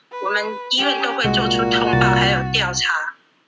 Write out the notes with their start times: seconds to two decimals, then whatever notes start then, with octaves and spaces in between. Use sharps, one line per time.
0.12 B4
0.78 C#4 G4
1.24 C2 A#2 G#3 F#4
1.92 C2 A6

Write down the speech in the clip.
我们医院都会做出通报还有调查。